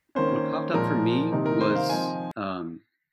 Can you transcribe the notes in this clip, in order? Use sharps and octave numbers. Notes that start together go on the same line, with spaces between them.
D#3 A#3 C#4 C5
A#2 F3 G#3 A#4
C3 D#3 A#3 D#4
A#4
C5
F5
F3 C4 D#4 G#5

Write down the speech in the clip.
what popped up for me was um,